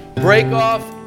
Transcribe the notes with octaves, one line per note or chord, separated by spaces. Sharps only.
C3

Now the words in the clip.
Break off